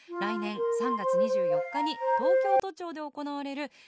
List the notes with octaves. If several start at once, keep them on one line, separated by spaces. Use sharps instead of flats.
F4
C6
A#4
C6
C5
C5
F5
A#5
C5
C5
G5